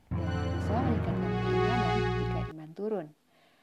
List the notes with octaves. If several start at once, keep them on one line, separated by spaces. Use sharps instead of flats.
F2 A2 D3 E3 C4 F#6
F#2 A#2 D#3
A#1 F3 F#3 F#4 G#4